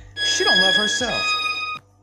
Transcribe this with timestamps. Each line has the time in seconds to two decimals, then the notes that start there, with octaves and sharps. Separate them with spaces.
0.19 G#6
1.10 D#6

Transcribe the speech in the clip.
She don't love herself.